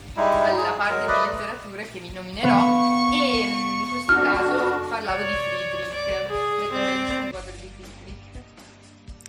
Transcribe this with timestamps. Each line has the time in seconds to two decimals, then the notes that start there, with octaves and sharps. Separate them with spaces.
0.17 G3 G#3 D#4 E4
0.57 G#4
0.90 F#3 G#3 A#4
1.08 A3 B4 D5 D#5
2.43 B3 F5 C#6
4.09 F2 D4 F#4 F6
5.07 C#5 D5
5.92 D5
6.29 G#4
6.72 C4 D5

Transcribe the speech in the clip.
alla parte di letteratura che vi nominerò. E mm, in questo caso parlavo di Friedrich. Avete mai visto un quadro di Friedrich?